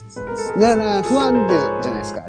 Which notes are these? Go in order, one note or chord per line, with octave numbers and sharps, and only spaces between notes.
G#2 B4
G#2 A#4
A4
G#3 G#4 A#4
G#2 A4 B4
G#2 A4
G#3 G#4
F3 A4
F3 G#4 A#4
G#2 A#4 C5
G#2 B4 C#5
F3
G#2